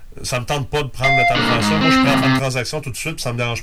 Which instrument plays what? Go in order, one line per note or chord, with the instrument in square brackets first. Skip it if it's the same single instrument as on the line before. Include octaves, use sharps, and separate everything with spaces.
[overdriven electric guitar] F5
D3 A#3
G#2
C4
D#2 C3
C3